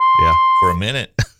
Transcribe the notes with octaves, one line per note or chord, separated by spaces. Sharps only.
C6